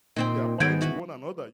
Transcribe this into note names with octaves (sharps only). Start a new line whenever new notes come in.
A#2 C4 D#4 C5 G5
G#2 D#3 B3 F#4 G#4 G6 G#6 D7
E4 F#4 B4